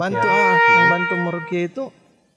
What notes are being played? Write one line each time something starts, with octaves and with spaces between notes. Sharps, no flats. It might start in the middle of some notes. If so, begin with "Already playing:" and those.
A#4